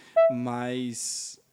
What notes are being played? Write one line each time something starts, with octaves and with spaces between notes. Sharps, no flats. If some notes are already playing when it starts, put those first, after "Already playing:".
E5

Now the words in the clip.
mas,